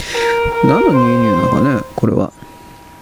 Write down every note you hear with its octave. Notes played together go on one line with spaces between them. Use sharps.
A#4
A#4
C5